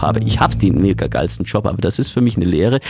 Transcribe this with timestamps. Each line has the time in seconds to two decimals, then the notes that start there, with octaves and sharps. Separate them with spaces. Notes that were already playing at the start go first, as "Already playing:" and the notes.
0.06 A2
0.40 A1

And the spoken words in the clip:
habe. Ich habe den mega geilsten Job, aber das ist für mich eine Lehre.